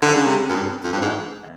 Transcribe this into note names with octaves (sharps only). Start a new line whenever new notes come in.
D3
C#3
C3
F#2
G2
F2
G2
G#2